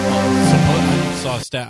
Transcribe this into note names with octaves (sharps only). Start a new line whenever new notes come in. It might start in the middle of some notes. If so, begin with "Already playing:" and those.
Already playing: G2 G3 C4
F2 D3 F3 G5